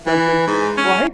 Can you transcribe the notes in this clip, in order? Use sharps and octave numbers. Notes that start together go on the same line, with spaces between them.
E3
G#2
C#4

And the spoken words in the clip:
something." Well, I hate